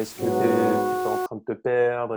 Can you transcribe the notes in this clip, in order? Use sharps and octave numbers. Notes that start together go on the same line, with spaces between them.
G#2 F#3 B3 F#4